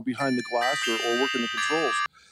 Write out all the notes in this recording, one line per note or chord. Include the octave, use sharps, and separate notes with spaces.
A6 D7
D#6 G6 A#6 B6 F#7
D#6 G6 C7 E7 F7 G7
D6 G#6 A6 C7 D7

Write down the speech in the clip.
behind the glass or, or working the controls.